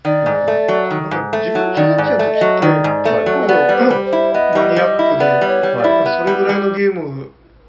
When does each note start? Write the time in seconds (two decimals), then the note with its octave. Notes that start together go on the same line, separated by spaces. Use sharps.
0.05 D#3 D5
0.26 G#2
0.48 A3
0.68 F#3
0.91 D#3
1.11 G#2
1.33 A3
1.55 F#3
1.76 D#3 D5
1.98 G#2
2.05 D5
2.19 A3
2.34 D#5
2.41 F#3
2.62 D#3 D5
2.84 G#2
3.05 A3
3.26 F#3
3.41 D#5
3.47 B3 D5
3.69 G3
3.76 C5
3.90 G3
4.05 C5
4.13 E4
4.34 B3 D#5
4.55 G3
4.76 G3
4.99 E4
5.19 B3 D5
5.41 G3
5.48 C#5
5.63 G3
5.77 D5
5.84 E4
6.06 B3
6.27 G3
6.49 G3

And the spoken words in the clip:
に。うん。なんか自分中学生の時って結構、マニアックで、はいそれぐらいのゲーム